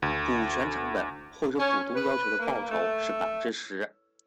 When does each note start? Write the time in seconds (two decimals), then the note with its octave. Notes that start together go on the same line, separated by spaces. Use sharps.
0.02 D2
1.58 C#4
1.95 B4
2.39 A#3
2.69 A3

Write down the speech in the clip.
股权成本或者股东要求的报酬是百分之十。